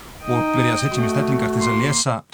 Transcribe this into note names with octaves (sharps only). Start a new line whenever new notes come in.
D#4 D#5 G5
A3 F#4
A#3 C6